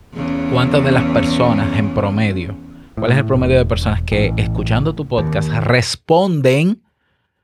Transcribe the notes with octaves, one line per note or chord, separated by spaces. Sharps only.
E2 C#3
A2
E1
A1
D#2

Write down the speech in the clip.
cuántas de las personas en promedio, cuál es el promedio de personas que escuchando tu podcast responden